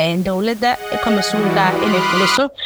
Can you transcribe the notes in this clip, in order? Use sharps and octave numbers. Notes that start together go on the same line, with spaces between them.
G#4 D#5 F#5
E3 G3 F#4 D5
B5 C6 D6 D#6 F6 F#6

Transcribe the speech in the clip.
dowladda ka mas'uulka ah inay fuliso